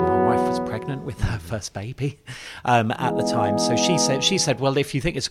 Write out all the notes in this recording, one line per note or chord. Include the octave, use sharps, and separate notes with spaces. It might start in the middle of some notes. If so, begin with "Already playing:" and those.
Already playing: E2 B2 F#3 B3
E3 G#3 B3 D#4 G#4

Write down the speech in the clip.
My wife was pregnant with her first baby um, at the time, so she said she said, well, if you think it's a